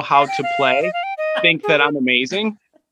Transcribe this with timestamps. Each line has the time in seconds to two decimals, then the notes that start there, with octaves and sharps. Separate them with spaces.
0.13 F5
0.28 G5
0.43 F5
0.83 D#5
0.93 F5
1.03 G5
1.18 D#5
1.63 G#4
1.78 A#4